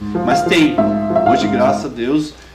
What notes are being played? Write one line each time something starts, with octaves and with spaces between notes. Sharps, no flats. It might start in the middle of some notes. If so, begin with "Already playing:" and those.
Already playing: G#2
F3
F5
F3
G#2 E5
F3
E5
F5
G#2
F5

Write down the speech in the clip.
Mas tem. Hoje, graças a Deus,